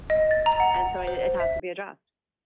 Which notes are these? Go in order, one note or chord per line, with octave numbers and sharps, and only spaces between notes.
D#5
A6
A#5
F#5
C5
E5